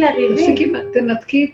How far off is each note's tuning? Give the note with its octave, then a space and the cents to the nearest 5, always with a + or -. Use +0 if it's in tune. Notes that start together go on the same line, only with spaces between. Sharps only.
G4 +40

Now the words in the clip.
לריבים. תפסיקי, תנתקי